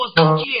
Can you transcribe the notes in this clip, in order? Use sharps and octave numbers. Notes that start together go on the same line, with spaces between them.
E3
D#3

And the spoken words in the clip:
受接